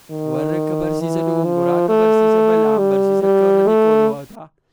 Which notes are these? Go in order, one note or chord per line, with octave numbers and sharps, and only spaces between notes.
D#3
E3
F3
A3
G3
G3
A3